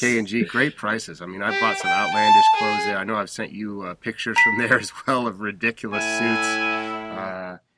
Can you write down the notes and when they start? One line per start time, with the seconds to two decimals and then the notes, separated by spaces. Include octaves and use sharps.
1.49 G4
1.83 G5
2.14 A5
2.55 G#4
4.36 A#5 B6
5.93 A2 E4 G#5